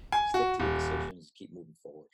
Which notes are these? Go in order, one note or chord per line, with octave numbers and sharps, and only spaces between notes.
G#5
F#4
D#1